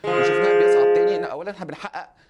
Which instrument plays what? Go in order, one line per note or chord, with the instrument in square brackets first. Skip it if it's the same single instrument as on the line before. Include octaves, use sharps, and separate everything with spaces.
[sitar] F3 G#3